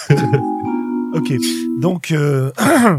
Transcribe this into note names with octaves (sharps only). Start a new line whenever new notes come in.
A3 C4 D#4 F#4 G#5
G5
B3 D4 F4 A#5
B3 E4